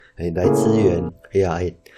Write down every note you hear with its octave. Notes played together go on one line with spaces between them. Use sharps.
A2 C#3 A#3 G#4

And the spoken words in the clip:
哎，来支援 ARM。